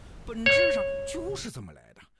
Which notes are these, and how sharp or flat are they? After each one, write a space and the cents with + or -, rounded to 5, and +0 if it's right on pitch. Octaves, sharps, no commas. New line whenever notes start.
C#5 -15